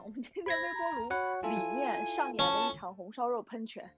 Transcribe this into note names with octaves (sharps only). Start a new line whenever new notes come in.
C5 B5 G#6 A#6
A#5
F#4 C#5 F#5 B5
E4 F4 A4 G#5
C#4 A5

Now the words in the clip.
我们今天微波炉里面上演了一场红烧肉喷泉。